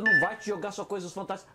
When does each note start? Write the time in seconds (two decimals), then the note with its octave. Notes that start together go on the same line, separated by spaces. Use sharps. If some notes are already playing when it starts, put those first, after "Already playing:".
0.06 A6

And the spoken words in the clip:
não vai te jogar só coisas fantásticas.